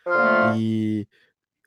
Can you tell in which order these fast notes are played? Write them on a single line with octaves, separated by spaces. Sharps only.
F3 F4 D3 A#3 A3